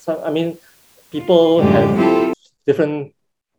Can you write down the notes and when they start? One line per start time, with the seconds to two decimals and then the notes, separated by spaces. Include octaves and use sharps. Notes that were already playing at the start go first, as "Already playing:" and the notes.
1.15 F4
1.57 F#2 A2 D3 F3 G#3 G4
1.97 C4 E4 F4 G4 A4